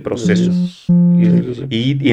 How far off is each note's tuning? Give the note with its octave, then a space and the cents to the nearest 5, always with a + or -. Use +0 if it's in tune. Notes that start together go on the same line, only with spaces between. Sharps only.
F3 +35
F3 +0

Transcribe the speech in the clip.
proceso. Y,